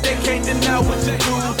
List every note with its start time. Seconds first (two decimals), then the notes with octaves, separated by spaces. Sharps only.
0.07 A#3 C4
0.28 E4
0.48 C3
0.62 D4
0.67 C4 F4
0.88 A#3